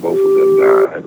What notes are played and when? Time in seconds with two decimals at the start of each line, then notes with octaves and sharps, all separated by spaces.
0.08 G4